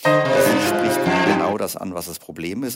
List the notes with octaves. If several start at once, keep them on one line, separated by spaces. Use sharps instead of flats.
D3 C5 D#5
C3
B4 D5
G2
G#2 F4
C3
F2
G2 G4